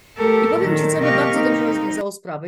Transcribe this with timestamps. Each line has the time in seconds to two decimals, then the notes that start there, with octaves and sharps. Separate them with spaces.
0.16 A3 G4 A4 A#4
0.55 A#2 D#3 F#3
0.98 C3 G4 D#5 F5 C#6
1.32 A#3 C4 D#4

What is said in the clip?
I powiem Ci, co by bardzo dobrze rozwiązało sprawę.